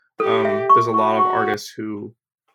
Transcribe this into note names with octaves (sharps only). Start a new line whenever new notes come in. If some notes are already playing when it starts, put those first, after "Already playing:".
G4 A4
E5
C#6
F#4 C#6
C#6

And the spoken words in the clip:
Um, there's a lot of artists who